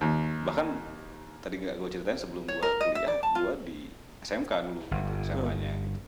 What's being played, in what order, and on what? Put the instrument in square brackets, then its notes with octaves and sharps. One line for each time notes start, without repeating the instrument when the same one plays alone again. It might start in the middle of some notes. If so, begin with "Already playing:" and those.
[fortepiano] D#2
[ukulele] C#5
A#4
D#5
E5
D5
A5
F4
[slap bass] G1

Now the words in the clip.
Bahkan tadi nggak gue ceritain sebelum gue kuliah gue di SMK dulu gitu SMA-nya gitu.